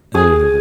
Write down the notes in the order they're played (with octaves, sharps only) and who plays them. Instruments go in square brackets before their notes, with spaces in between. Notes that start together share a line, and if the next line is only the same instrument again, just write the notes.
[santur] G#4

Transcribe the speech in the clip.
Øh,